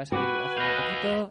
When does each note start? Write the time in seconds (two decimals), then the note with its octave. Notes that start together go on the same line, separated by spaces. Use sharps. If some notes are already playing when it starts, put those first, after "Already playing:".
0.12 F#4 B4 G5 G#5 D6
0.57 D#5 F5 G6 A#6